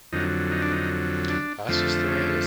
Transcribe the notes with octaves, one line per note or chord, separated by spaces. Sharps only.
F2 D3 F#3 D#4
D#4
D4
D#4
D4
F2 D3 F3 A3
C#4